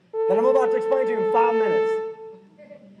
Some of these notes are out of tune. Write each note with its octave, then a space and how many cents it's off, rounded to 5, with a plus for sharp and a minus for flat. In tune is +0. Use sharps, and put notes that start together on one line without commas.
A4 +10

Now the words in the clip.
that I'm about to explain to you in five minutes.